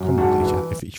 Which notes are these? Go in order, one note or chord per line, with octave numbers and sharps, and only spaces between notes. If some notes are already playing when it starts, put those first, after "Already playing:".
Already playing: F#2 F#3
G#2 D4 F#4
E3